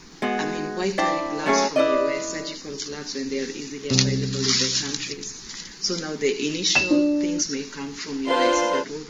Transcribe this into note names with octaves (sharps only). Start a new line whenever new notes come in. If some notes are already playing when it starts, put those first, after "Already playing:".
G#3 B3 F#4
D4 E4 C5 E5 G5
F#3 A3 A#3 C#4 G#4 E5
E4 B4 D5 D#5
C2 C3
E7
D4
D4 F4 B4 C5 C6